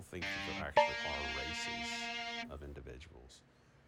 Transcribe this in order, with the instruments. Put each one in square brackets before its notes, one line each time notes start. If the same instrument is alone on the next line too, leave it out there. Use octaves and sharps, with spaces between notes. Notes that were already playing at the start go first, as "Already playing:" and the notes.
[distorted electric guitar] G2
[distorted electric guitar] A#3 [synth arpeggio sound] D5 A5 A#5